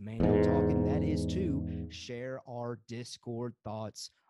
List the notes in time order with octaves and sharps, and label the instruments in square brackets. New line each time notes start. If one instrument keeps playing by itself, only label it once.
[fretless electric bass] E2 G#2